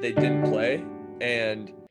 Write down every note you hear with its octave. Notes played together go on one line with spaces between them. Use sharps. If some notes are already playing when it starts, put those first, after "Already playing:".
Already playing: G4
D3 D4 F#4
D4 F#4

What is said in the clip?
they didn't play and